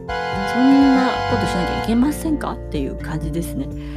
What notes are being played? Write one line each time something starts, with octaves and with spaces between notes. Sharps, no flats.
B4 F5 F#5 G#5 C6 F#6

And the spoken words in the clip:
そんなことしなきゃいけませんかっていう感じですね。